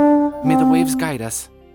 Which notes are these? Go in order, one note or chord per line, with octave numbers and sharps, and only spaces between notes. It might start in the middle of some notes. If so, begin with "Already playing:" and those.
Already playing: D4
C4